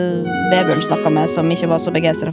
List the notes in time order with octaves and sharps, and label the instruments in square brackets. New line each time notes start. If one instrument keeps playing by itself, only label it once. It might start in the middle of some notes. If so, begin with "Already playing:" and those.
Already playing: [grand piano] G#2
D#3 A#3
[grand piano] G#2 [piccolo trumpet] F#5
[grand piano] D#3 A#3
[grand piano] G#3 [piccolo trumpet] D#5
[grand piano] B3 F#4
[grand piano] G#3 [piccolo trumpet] C#5
[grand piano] B3 F#4
G#2
F3 B3 F#4
G#2
F3 B3 F#4
[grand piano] F2 [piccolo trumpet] B4
[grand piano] F3 G#3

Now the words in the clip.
Vebjørn snakka med, som ikke var så begeistra